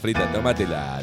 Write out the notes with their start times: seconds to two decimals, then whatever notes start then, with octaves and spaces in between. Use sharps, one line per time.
0.14 E2 E3 A#3 D6 A6 D#7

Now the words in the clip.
frita. Tómatela,